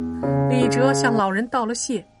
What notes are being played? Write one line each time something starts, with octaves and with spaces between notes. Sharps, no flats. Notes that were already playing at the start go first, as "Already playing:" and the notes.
Already playing: E2
C#3
C#3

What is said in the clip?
李哲向老人道了谢，